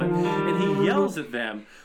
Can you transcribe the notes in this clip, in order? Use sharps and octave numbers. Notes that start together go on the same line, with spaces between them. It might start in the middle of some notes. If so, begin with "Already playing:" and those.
Already playing: D#3 F3
G3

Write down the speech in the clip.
it, and he yells at them,